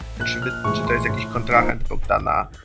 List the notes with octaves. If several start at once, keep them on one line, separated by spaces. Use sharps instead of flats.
A#1 F#6
F6
A2 E3 G#3 C#6
C6
A2
F3 A#3 D#4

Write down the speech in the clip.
czy, wy, czy to jest jakiś kontrahent Bogdana